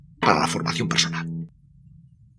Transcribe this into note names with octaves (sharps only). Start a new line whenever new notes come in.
E2 A4 A#5 B5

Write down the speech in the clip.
para la formación personal